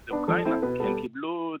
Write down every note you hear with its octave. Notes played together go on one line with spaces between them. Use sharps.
B3 D4
F3 A4
C4 E4
B2 B4
G3 B3 A4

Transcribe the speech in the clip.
זה אוקראינה, כי הם קיבלו